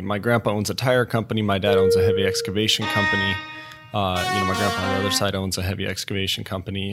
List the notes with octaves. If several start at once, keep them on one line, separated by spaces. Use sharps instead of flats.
A#4
D#4
F#4
A#3
C4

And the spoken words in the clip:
My grandpa owns a tire company. My dad owns a heavy excavation company. Uh, you know, my grandpa on the other side owns a heavy excavation company.